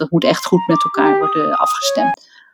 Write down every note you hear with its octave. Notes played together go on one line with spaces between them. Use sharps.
C6
A#5
D6
G4
D#6
D#6
C#5
G#5